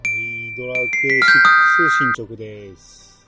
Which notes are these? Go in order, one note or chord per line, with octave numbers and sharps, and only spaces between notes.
D7
D7
C7
B6
F6
G6
D#6